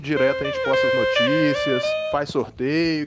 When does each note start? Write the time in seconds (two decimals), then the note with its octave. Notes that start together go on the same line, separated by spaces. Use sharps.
0.16 C5
0.45 D5
0.54 C5
0.64 A#4
0.73 C5
1.16 D5
1.28 C5
1.55 D5
1.83 D#5